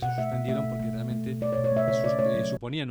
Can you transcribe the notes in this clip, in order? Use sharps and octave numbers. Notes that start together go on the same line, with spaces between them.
B2 F#5
A3 E5
B2
A3 E5
B2
A3
B2
A3
B2
A3 D5
C#5
B2
C#5
A3 E5
C#3 C#5
C#3 D5
A3 C#5
F#3